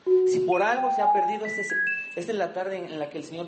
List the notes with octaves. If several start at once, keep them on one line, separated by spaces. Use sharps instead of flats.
F#4
D#7
G5
G#5
B6
G#6
E7